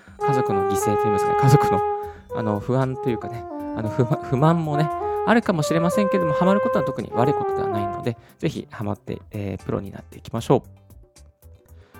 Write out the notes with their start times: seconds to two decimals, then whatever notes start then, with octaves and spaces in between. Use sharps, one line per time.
0.21 G#4
0.50 G4
0.81 G#4
2.31 B4
2.91 G#4
3.22 F4
3.51 D4
3.82 D#4
4.11 F4
4.72 F4
5.01 G#4
5.62 D5
5.92 C5
7.12 G#4
7.42 G4
7.72 F4